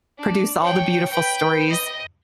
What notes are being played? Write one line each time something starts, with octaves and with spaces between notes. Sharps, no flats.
D4
C#5 G5
B4 G5
D#5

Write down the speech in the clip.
produce all the beautiful stories.